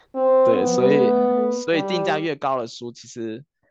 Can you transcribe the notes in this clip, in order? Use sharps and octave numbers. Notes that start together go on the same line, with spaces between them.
C4
B3
G3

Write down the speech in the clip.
对，所以、嗯、所以定价越高的书，其实